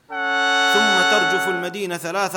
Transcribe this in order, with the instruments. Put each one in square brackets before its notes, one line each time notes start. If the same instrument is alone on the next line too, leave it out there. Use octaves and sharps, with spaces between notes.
[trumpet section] C#4 A4 F#5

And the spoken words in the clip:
ثم ترجف المدينة ثلاث